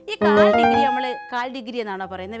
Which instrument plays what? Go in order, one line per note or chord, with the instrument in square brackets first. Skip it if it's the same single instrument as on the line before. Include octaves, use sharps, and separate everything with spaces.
[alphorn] G#3 [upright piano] D#5
[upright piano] D#5
[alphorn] A#3 [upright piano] F5
[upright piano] G5
G#5